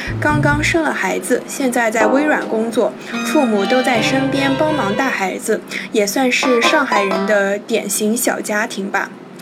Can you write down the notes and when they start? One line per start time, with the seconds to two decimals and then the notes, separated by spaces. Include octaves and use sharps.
0.07 A1
0.29 A#1 C#3
0.51 A#1 A#2
2.00 G#3 C4 D#4 F#4 A4
3.11 A#3 D#6
3.56 D5 E5 G5
3.95 C2 D#3 D4 C5
4.33 B4 E5 A#5
4.66 B4 C#5
6.43 D4 D#4
6.63 D#3 C4 D#4 C5 D5
6.92 C5 B5
7.11 G3 A3 E5